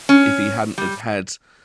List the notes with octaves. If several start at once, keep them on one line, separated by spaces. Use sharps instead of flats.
C#4
G3